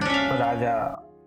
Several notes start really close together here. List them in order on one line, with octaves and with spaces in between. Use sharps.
D4 C#4 E5 F5